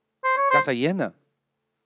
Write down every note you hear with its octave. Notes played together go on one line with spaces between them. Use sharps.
C5
C#5
C5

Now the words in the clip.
casa llena.